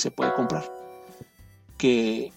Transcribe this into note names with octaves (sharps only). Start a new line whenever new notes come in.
F#4 B4 C#5 E5 F5